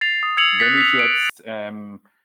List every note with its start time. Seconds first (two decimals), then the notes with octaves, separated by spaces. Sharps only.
0.01 A6 C7 F7
0.23 D#6
0.37 E6 G#6 C#7 F7 F#7
0.59 F#6 A6 B6 C#7
0.78 B6 F7
0.99 D7